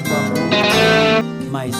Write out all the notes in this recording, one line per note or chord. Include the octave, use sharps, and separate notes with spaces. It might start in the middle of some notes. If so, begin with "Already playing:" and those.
G#2
B3
F#3 G#3
G#3
A1 A3
D3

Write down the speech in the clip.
do amor. Mas